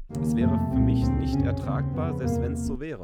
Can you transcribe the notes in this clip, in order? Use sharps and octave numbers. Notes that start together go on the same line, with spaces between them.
D#2 C#3 A#3
F2 C3 A3
C2 A#2 C4
D2 C#3 C4
F#2 C#3 C#4
D#2 C#3 C4
F2 C#3 B3
E2 C3 A#3